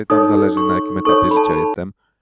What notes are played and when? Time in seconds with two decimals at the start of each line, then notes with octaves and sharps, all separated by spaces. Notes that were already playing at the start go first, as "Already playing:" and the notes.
0.10 D#4 A4 C#5 D#6
0.57 C#6
1.05 D#4 A4 C#5 C#6
1.31 B5
1.37 A5